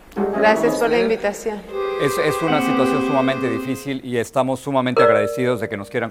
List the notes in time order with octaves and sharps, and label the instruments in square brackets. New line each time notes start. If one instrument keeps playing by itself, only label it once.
[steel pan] G3 G#3 F4 F#4 A4
G#3 C#4 F4 D#5 E5 G#5
A3 A#3 E4 F4
C4 D#4 G#4 B4 C#5
[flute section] G4 B4 [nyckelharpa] G#4 C5
[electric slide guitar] A#3 C4 F#5
[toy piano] A#4 D5